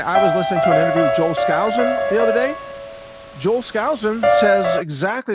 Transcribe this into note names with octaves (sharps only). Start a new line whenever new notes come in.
E5 G5
E5
F5
C#5 E5
C#5 E5
D5 F5
F5
C#5 E5
C#5
D5
C#5 E5
D5 F5
C#5 E5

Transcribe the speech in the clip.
I was listening to an interview with Joel Skousen the other day. Joel Skousen says exactly